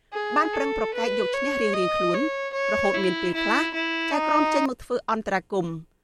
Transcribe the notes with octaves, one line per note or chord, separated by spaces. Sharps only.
G#4
A4
B4
C#5
D#5
C#5
C#5
E4
E4
E4
D#4